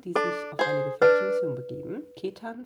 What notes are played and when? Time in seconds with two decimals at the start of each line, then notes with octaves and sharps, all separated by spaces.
0.16 D4 A4
0.59 G#4 C5
1.02 D4 B4